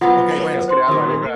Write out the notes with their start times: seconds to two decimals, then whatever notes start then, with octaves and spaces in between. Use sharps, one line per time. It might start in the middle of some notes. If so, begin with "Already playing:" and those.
0.01 F3 F#3 B3 F4 F#5
0.68 C5 C6
0.88 A#2 D#3